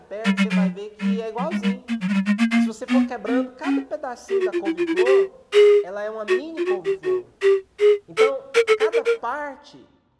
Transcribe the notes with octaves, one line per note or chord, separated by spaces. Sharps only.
G3
G3
F#3
G3
F#3
G#3
G3
A#3
F#3
G#3
G3
G#3
A#3
A#3
B3
C4
C#4
G4
F#4
F4
E4
F4
E4
F#4
G4
G#4
F#4
F4
F#4
G4
F#4
G4
G#4
A4
A#4
A4
A4
A#4
A#4